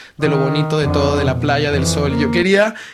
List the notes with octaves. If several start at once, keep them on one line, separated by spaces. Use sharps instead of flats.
D#3
F2 D3
B2
F2 E3
A#3